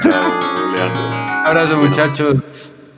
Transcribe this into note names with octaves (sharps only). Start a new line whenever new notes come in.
D4
G#4
C#4
D#4
A#2
C#4
G#3
F#4
G4
D5
B5
E4